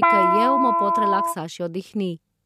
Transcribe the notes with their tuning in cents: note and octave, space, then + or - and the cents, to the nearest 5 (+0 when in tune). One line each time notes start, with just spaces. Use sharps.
E4 +40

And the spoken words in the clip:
că eu mă pot relaxa și odihni.